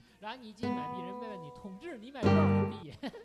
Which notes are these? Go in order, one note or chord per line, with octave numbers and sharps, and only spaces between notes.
B3
G2 D3 A#3 G4